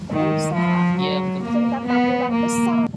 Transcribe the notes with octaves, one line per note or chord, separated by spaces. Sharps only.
D#3
F3
F#3
A#3
B3
A#3